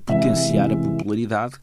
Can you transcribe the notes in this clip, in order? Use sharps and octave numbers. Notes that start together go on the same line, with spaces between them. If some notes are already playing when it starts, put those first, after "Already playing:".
C3 E3 G#3 E5
C3 E3 G#3